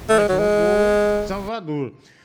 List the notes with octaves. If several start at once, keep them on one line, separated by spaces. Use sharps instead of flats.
A3
G#3
F#3
G#3